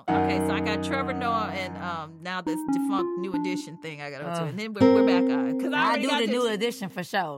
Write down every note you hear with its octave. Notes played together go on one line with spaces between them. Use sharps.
F#2 D#3 D#4 F#5
D#4
C#4
F4
D4
C4 A#4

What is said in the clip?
wrong. Okay, so I got Trevor Noah and um now this defunct New Edition thing I got to to, and then we're, we're back on because I, I do the new edition for sure.